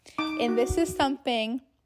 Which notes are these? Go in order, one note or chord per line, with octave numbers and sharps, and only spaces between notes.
D#4 D6
F#4